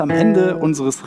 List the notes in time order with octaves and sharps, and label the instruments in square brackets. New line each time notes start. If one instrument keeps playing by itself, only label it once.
[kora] E3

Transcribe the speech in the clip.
am Ende unseres